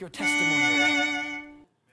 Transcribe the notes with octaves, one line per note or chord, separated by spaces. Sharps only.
D4 F#5